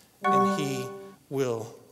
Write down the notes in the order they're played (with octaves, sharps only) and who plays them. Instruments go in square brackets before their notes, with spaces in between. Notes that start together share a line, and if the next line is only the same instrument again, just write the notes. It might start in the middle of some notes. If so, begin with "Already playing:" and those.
[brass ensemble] G3 [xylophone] D5 F#5 C#6 F#6